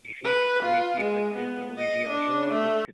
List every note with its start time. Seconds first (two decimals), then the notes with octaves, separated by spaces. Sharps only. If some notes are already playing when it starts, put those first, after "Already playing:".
0.25 B4
0.63 F4
1.01 G#3
1.35 B3
1.79 D#5
2.10 D4
2.51 A3